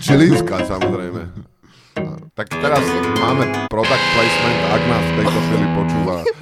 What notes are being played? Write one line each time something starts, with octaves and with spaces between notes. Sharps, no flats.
F#3 B3 C#4 D#4 G4 G#4
A2 E3 F4
C4 D#4 E4
F3 F#3 C4 D#4 E4 F#4
F#2 D#3
E2
F2
B3
G#2
C6
E3
G#4
B3
E2 C5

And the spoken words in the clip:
Čilínska, samozrejme. Tak teraz je to pravda. máme product placement, ak nás v tejto chvíli počúva